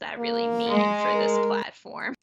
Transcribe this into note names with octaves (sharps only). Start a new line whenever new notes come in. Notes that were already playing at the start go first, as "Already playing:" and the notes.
A#3
G#3
A#4